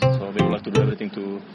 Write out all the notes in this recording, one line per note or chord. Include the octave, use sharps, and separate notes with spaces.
C3 C4
F3 C4 F4 G4 C5
C3 A4